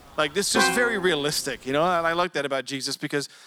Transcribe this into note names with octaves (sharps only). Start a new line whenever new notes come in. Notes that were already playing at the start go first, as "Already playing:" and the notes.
C4 F#4 B4 C5 G5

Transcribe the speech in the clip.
Like this is just very realistic, you know. And I like that about Jesus because